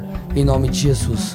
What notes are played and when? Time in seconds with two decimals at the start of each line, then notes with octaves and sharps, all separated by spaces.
0.15 C#3
0.30 D2
0.42 B1
0.54 F1
0.68 F#3
0.85 A1
1.00 E2
1.13 G#3